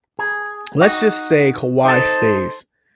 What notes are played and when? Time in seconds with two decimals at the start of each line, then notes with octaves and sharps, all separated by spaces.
0.19 G#4
0.81 D#4 F#4
1.85 D#4 A4 C5